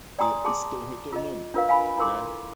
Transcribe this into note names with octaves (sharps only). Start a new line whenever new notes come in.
D5 G5 G#5 A#5 C6 D#6
G#4 A5 C6 D6
F4 D#5
D4 F4 A#4 B4 F5
F5 G#5 B5
E4 A4 A#4 C6 D6